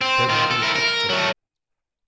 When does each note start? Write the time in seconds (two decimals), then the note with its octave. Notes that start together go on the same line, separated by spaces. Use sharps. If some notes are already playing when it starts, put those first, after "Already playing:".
0.01 C4
0.29 D#3 F4
0.51 A4
0.63 E4 A#4
0.76 A#4
1.10 F#3 A3